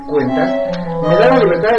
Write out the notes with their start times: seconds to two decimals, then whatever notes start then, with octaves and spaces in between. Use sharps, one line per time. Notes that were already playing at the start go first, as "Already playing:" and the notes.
Already playing: C#4
0.28 C4 E5
0.47 F#3
0.66 F3
0.85 E3
1.04 D#5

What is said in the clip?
cuentas me da la libertad